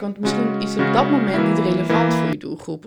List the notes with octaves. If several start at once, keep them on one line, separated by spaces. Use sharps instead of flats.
C#3 G#3 C#4 F#4
C#3 G#3 C#4 F#4
E3 A#3 E4
E3 A#3 E4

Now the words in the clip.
Want misschien is het op dat moment niet relevant voor je doelgroep.